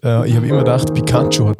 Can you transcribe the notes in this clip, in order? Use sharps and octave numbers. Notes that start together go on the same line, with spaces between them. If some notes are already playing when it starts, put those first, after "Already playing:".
D#3
A#3 D#4 G#4 C5
D#3
A#3 D#4 G#4 C5